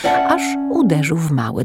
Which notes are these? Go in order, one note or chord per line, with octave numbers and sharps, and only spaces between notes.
C#4 D5 E5 F#5 A5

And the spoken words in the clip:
aż uderzył w małe